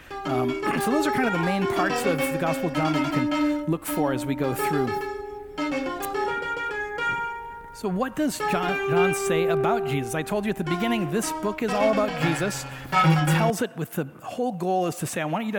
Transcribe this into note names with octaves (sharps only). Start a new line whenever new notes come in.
G4
D4
D#4
D#4
G#4
G#4
G4
G#4
G#4
A#4
F4
G4
F4
D#4
A#3
C4
C4
C4
D4
D#4
D4
D#4
D4
D4
D4
G4
G#4
G4
G#4
G#4
D4
C4
F4
G4
G#4
A#4
A#4
A#4
G#4
A#4
G#4
F4
G4
G4
F4
D#4
A#3
C4
C4
A#3
C3
F3
D#3
D3
D#3